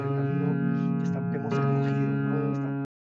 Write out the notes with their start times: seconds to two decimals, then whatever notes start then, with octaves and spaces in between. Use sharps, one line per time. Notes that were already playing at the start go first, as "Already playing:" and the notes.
Already playing: A#2 C#3
0.10 C#4
0.30 F3
0.51 A#3
0.70 F3
0.91 F3
1.11 A#2
1.32 A#3
1.51 C#3 G#3
1.72 C#4
1.92 G#3
2.12 G#3
2.32 C#4
2.53 C#4